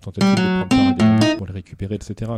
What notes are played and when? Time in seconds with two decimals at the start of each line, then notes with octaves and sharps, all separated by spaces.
0.21 G3
0.37 F#3
0.71 C4
1.00 A2
1.21 D#4